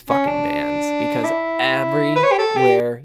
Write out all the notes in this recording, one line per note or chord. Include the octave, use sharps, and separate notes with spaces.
C#4
D4
E4
B4
C#5
G4
A4
G4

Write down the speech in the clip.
fucking bands because everywhere